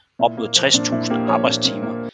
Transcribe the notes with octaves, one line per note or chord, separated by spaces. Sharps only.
A#2 E4
A#3
F3
A#2 D4
A#2 E4
A#3 G4
F3 C#5
A#2
A#2
A#3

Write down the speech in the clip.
op mod 60.000 arbejdstimer.